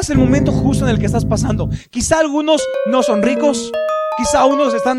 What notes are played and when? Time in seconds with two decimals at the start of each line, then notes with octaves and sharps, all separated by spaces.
0.15 G#1 D2 C3
2.59 C5
2.74 C#5
3.01 D5
3.23 A#3
3.37 A#4
3.74 D#5
3.89 D#6
4.12 A5
4.25 D5
4.51 C#6
4.67 C#5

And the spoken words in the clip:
es el momento justo en el que estás pasando. Quizá algunos no son ricos, Quizá unos están